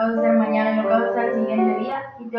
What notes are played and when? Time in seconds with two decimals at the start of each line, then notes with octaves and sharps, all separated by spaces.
0.17 D4
0.45 D3
0.84 G3
0.97 G3
1.26 C3
1.58 F#4